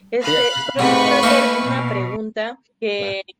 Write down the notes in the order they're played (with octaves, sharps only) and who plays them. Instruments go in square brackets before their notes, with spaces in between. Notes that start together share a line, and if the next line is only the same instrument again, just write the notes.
[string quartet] F5 B5 F#6
[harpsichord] G#2 C3 [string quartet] A3 F5 [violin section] B4 C#6
[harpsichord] E3 A#3 D#4
[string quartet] B2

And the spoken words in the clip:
Este, yo te quiero hacer una pregunta que,